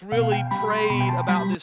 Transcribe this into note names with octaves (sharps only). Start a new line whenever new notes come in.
B2 F5
G5
G3 B5
C6
B2 B5
G5
A5
G3 B5